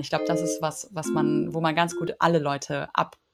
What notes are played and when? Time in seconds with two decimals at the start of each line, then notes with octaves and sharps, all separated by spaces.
0.18 D#4 A4 C5 D#5
1.04 A3 C4 F4
1.91 F4